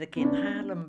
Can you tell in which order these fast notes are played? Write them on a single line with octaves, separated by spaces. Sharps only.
B3 C#4 D4